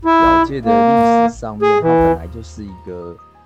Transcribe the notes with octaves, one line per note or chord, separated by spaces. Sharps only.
E4
A#3
G#4
E3